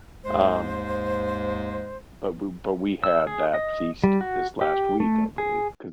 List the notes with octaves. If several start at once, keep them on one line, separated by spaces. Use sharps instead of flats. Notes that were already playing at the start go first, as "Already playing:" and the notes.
D#2 G#2 G#3 C5
E6
G#4
D#5
G3
F#4
G4
A3
G#4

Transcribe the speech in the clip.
Um, but we, but we had that feast this last week, I believe, because